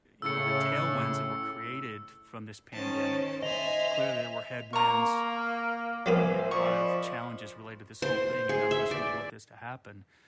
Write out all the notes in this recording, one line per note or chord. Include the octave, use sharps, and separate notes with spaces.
A2 C#3 E6 C#7
D#3 C#4 C5 A5
C5 D#5 E5 G#5 F7
A#3 A#5 C#6
F#3 A#3 B3 C5 E5 G#5
F3 D5 D#5 B5 C#6
C5
G#4
E5
D5